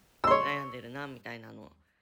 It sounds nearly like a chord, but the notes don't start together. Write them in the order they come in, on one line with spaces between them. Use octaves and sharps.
E6 C6 C#5